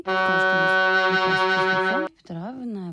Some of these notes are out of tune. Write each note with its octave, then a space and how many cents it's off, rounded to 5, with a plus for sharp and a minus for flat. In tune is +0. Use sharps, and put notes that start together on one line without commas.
F#3 +25